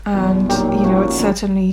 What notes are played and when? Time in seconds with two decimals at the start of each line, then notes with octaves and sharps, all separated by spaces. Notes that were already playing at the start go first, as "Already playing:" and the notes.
0.14 E2 B2 G3
0.49 A#2 F#3 A#3 D#4 G4
0.84 G#2 F3 A#3 C#4 F#4
1.18 D3 A#3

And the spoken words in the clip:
and you know it's certainly